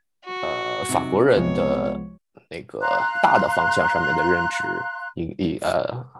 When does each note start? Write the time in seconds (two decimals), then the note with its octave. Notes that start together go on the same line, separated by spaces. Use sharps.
0.24 F#4
0.89 C3 F#3 D#4
1.36 C2 F3 G#3 B3 C#5
2.81 F5 A#5 C6 F#6